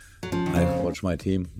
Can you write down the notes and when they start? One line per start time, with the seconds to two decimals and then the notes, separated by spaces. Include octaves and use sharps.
0.23 F#3
0.32 F3 C#4
0.46 D#3
0.55 F2 C#3
0.79 C#4